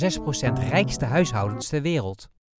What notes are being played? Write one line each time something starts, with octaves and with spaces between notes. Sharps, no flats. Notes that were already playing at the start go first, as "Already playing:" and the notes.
Already playing: D#4
A3
C3 F#3
B2
F#4
C4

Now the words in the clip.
17,6% rijkste huishoudens ter wereld.